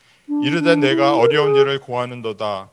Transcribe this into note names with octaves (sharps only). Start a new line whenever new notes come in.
D4
D4
E4
A#4
A4
G#4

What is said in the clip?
이르되 내가 어려운 일을 구하는도다.